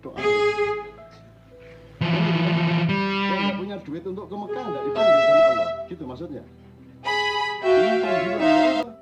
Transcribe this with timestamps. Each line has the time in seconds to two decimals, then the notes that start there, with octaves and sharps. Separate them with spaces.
0.19 G#4
2.01 E3 F3
2.89 G3
4.49 G#4
4.97 E5
7.05 G#4 B5
7.62 F#4 E5 F5 G5
8.03 F4 C#5 E5
8.38 D#4 E5 F5 C6